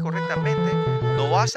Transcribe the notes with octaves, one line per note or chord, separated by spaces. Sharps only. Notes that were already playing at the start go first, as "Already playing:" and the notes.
Already playing: E3
B4
E3
D3 A4
F3
E3
C3
B2 A4
C3
B2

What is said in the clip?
correctamente, no vas